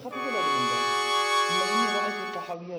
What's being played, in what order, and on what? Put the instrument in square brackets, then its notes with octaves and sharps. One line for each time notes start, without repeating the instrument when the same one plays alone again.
[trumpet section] F#4 G#4 D5 C#6